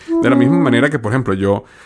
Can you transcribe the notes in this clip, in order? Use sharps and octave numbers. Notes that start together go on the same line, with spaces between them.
E4
C#4